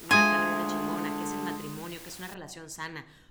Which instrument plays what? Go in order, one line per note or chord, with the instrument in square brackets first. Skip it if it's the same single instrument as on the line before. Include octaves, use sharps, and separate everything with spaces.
[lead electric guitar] D3 E5 [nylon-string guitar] G#3 F4 [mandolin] G#5 [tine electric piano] C6 D#6